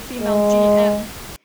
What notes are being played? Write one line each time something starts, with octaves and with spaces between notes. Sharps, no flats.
G#3